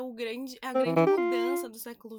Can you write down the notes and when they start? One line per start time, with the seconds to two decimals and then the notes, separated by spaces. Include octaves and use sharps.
0.75 C4
0.85 E3
0.96 E3
1.07 G4
1.17 F4